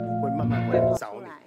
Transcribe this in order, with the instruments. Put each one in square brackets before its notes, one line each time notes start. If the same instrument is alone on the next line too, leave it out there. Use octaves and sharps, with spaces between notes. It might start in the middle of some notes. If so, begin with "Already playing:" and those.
Already playing: [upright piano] A#2 F3 A3 D5 F5
A#2 F3 A#3
C5 E5